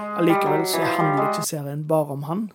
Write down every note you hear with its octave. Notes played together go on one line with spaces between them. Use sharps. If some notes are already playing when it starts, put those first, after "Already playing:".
Already playing: G#3
G3
F#3
E3
F3
G3
G#3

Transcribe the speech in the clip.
allikevel så handler ikke serien bare om han.